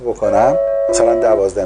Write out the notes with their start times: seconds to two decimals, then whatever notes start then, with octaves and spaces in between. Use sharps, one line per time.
0.24 C#5
0.45 E5
0.67 C#5
0.89 F4
1.10 E5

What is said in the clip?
بکنم مثلا 12